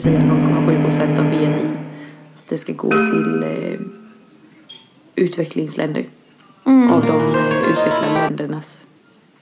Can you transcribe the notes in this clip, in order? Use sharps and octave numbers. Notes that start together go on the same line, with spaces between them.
D#3 B3 C4 D4
A3 G4 G#4
A#2
A#3
E3
C5
C#5
F4
D#4
E4
A3
G4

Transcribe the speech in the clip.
säga, 0,7 procent av BNI. Att det ska gå till eh, utvecklingsländer Mm. av de eh, utvecklade ländernas